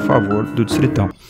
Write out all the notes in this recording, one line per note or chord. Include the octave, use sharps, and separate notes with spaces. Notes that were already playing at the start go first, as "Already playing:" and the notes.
Already playing: G2 D#3 G#3 C#4 F6
F#6
E6
G1 F#2 D#3